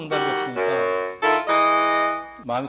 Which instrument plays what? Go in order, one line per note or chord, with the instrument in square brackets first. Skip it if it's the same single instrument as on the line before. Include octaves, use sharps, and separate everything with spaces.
[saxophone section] D#3 G3 F#4
F#2
D#3 E4 F4 A4
E3 G#3 D#5